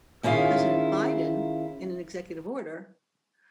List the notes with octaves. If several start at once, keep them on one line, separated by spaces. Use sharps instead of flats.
D#3 C#4 E4 F4 G#4 F5